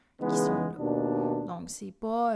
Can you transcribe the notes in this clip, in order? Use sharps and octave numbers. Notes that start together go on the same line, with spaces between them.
C#3 E3 G#3 B3 D#4
D#2 B2 D4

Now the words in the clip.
qui sont là. Donc, c'est pas.